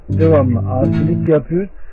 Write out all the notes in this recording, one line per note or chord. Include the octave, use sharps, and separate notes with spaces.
G1 G2 G3
A1 A2 E3